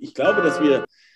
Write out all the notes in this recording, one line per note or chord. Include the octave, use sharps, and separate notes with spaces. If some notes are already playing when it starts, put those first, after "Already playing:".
F3 C#4 G#4 A4 D6 F#6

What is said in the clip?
Ich glaube, dass wir,